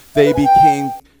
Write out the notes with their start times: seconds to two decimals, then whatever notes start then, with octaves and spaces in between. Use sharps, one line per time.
0.15 E5
0.25 B4
0.34 G#5
0.44 G5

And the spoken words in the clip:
they became